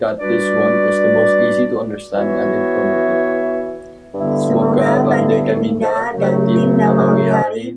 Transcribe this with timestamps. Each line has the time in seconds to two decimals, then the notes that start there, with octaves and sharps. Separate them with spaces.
0.18 G3 D4 F#4 B4 D5
2.16 E3 B3 F#4 C#5 E5
4.14 G2 D3 G3 B3 E4
6.12 F#2 C#3 F#3 A3